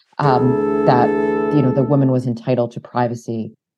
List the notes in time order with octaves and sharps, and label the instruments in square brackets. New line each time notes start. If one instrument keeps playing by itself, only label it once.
[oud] D2 [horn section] E3 A4 [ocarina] G#4